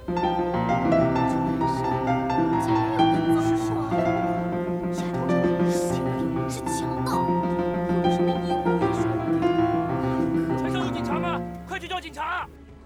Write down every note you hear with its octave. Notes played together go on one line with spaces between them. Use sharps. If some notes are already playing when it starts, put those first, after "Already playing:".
F3
A5
F3 G5
F3
A#2
C3 F5
E3
E5
C3
C3 A5
E3
E3
C3 A#5
C3
A5
C3
C3 F5
C3
A5
E3
A2 A#5
A2 A#5
A5
A2
E3 G5
E3
A2
A2
A2
A2
F3 F5
E5
A2 F5
F3
F3
F3
F3
F3
F3
C3
F3 D5
F3
F3
F3
C3
C3
E3
C3
C3
E3 A5
C3
C3
F3 A#5
F3
F3
F3
F3
F3
F3 G5
F3
G5
F3
F3 G5
F3 A#4
A2 G4
A2 F4
A2
E4
E3
E3 F4
A2
E3
C3
C3
E3
E3
C3
C3
A#2
A#2
F3